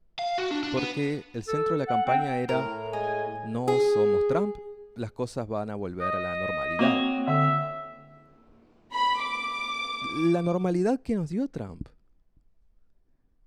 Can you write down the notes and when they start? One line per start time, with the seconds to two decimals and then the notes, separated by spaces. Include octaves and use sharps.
0.19 F5
0.38 F#4
0.51 D4
0.63 D4
0.77 B3
1.48 A4
1.88 F#5
2.06 C4
2.49 A2 A#4
2.93 G#3 G#4 D#5 G#5
3.68 G#4
6.01 D#5
6.79 A#3 C4 F#4 C#5
7.28 D3 E5
8.93 B5
9.25 D6